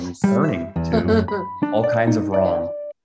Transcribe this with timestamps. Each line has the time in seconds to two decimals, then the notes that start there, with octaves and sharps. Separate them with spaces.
0.24 G3
0.44 E5
0.76 E2
1.04 F#2
1.28 B5
1.63 D4
1.84 D5
2.07 D#4
2.34 D5